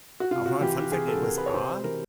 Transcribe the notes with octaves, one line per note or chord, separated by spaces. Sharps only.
F#4
C3 F4
F#4
E3 G4
G4
C3 G#4
A4
E3 A#4
B4
C#5
C3 C5
E3 A#4